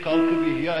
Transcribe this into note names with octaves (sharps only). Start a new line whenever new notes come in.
E4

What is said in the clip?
kalkıp ihya